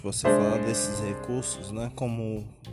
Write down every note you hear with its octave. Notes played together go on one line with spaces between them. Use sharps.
G#3 D4 C5 E5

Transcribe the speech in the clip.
você falar desses recursos, né, como